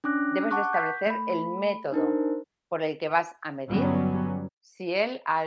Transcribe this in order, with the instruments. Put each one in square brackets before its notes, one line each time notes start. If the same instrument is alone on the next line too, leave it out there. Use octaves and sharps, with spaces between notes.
[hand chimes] C#4 D4 D6 F#6 A#6
F#5 A5 C#6 D6 F#6
G6 B6
A3 B5
D4 D#4 A#4 C5
[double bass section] G1 F#3 G3 B3 C#4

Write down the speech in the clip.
Debes de establecer el método por el que vas a medir si él,